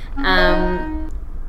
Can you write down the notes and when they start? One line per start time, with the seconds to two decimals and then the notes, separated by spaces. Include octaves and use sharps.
0.17 C#4
0.27 F#5
0.37 D#5
0.47 D#4